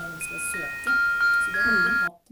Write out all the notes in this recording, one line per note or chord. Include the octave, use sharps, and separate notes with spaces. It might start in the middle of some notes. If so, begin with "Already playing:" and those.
Already playing: F6
D#7
A#6
F6
F6
G#6
F6